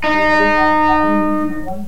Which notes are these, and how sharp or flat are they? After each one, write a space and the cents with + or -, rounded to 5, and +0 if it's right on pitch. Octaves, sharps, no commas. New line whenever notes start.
D#4 -25